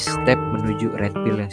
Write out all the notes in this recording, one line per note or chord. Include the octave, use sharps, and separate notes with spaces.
D#3 A4
G3